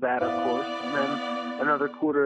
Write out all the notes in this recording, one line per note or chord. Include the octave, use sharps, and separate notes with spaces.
B3 E4 C5 D5 F5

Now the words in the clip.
that, of course, and then another quarter